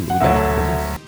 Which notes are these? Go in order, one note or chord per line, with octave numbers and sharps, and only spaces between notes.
F#5
D2 D3 F#3 E5
A5